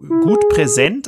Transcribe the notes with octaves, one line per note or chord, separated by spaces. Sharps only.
E4
G#4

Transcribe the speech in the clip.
gut präsent.